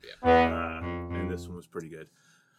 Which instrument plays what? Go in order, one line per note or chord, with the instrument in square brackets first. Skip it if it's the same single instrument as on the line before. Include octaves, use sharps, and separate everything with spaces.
[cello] E2 [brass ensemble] B3
[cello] F2
F2